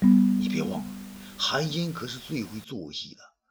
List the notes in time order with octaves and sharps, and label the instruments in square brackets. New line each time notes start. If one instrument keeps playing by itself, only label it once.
[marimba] G3 B3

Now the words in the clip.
你别忘了，韩嫣可是最会做戏的。